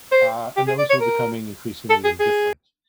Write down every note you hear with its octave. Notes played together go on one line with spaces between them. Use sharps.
C5
G4
G#4
D5
C#5
A#4
A4
G#4
G#4